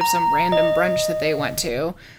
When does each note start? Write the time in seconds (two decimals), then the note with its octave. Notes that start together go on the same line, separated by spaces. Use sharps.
0.01 A#5
0.52 D#5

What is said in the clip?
of some random brunch that they went to